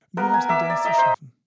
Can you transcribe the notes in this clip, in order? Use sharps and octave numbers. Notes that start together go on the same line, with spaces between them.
A#3 B3 A#4 B4
G#5
A#4 E5 D6
D5
D#5 E5 G5 A#5
C5 D#5